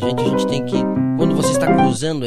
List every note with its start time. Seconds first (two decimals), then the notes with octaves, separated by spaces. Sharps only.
0.02 B2 B4
0.18 A#4
0.25 G3 C4 D#4
0.33 B4
0.49 B2
0.72 G3 C4 D#4
0.96 C3
1.19 E3 G3 C4
1.43 C3 C5
1.54 C#5
1.67 E3 G3 C4 F5
1.78 G5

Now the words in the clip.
gente, a gente tem que quando você está cruzando